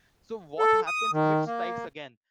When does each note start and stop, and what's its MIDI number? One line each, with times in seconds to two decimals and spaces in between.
0.59 0.80 69
0.87 1.11 87
1.13 1.44 51
1.46 1.85 58